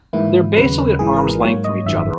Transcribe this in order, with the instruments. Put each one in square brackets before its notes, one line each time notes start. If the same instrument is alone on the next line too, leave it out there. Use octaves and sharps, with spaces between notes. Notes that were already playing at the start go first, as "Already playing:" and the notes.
[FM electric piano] G#2 E3 A#3 E4
D#2 C#3 F#3 B4
A#4
G#1 G#2 E3 G#4
A#4
B4
G#2 F#3 A#3 C#5
D#5
G#1 F#2 D#3 E5